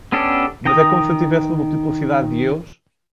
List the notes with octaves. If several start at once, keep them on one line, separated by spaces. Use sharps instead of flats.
B3 C#4 D4 G4 A4
D#3 G5 A#5 D#6